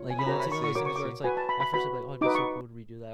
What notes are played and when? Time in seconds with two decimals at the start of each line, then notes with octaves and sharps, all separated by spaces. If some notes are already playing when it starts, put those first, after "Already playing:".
Already playing: F4 C#5
0.10 G#5
0.19 B5
0.27 F#4 A#4 C#5 A#5
0.40 B5
0.52 C#6
0.64 C#6
0.75 F#4 A#4 C#5 D6
0.86 C#6
0.96 D6
1.24 F#4 B4 G#5
1.37 A5
1.49 B5
1.60 B5
1.74 F#4 B4 B5
2.21 D#4 F#4 B4 D6
2.35 C#6